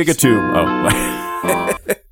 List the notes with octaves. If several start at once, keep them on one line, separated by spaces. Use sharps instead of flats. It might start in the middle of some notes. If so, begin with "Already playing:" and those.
B1 F4 G#6 D#7
A4 C6 E6
F2 G3 A3 E4 D6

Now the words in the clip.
Gigatube. Oh,